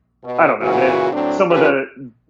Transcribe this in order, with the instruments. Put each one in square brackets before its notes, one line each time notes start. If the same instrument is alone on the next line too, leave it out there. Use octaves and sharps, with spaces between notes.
[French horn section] B2
A#2 C#3 E3 F#4
A2 F#3 C4 D4
F3 C4 C#4 F4 G4 B4